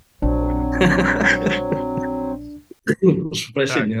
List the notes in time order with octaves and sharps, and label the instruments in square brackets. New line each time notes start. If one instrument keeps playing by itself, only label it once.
[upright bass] A#1 [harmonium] F#3 [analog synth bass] C4 [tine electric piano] D4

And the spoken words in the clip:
Понял. Прошу прощения.